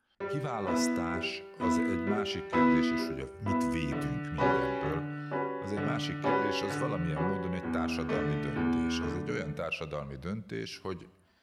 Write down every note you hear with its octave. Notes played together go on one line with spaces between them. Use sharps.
G3
B3 E4 B4 E5
G3
B3 E4 B4 E5
G3
B3 E4 B4 E5
G3
B3 E4 B4 E5
D3
G3 C#4 F#4 B4
D3
G3 C#4 F#4 B4
D3
G3 C#4 F#4 B4
D3
G3 C#4 F#4 B4
E2
D3 A3
E2
D3 A3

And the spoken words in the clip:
Kiválasztás az egy másik kérdés, és hogy mit védünk mindebből, az egy másik kérdés, az valamilyen módon egy társadalmi döntés. Az egy olyan társadalmi döntés, hogy